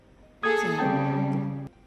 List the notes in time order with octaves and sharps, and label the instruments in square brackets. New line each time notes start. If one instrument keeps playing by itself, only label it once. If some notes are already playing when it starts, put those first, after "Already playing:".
[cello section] A#3 G#4 A4 [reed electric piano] D#6 G#6
[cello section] C#3 G3 [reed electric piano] C4 G5 A5